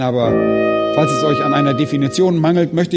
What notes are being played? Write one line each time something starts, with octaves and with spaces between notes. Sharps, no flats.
A1 D5 D#5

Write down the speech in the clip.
aber falls es euch an einer Definition mangelt, möchte